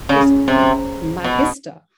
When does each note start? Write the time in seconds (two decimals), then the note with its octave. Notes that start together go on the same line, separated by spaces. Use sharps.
0.09 C#3
0.48 C3
1.24 B2